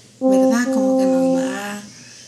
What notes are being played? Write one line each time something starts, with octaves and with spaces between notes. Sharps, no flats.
C4
C4